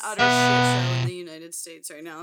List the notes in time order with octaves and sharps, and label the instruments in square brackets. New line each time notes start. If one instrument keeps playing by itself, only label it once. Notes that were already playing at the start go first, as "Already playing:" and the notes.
[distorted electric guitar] B2 E5 [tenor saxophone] B3